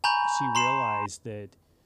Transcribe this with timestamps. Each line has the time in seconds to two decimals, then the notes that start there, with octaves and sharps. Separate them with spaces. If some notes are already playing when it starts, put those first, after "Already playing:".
0.04 G#5 A#5 B5 C#6 G6
0.55 A#5 C6 C7 E7